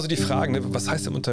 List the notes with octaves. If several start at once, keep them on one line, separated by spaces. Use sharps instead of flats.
G2 C3 G3 D4 G4